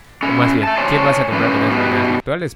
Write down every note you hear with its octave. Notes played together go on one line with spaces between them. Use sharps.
C#4 A4
E5 A5
C5 C#5 G#5 A5
F2 D3 C#4 B4
B2 D#3 G3 B3